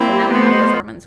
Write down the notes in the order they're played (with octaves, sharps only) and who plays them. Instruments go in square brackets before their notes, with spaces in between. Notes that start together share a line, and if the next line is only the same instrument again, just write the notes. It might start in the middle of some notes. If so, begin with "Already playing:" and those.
Already playing: [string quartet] A#3 C4 [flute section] E4
[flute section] G4
[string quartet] A3 B3 [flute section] C5
[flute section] D#5